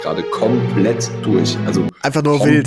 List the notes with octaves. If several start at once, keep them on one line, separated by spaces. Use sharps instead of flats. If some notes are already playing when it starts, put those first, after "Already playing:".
Already playing: G#4 A#4
A#2 F#3 A#3 G4 A4
A2 E3 G#3 B3 E4 F#4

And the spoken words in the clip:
gerade komplett durch. Also einfach nur komplett.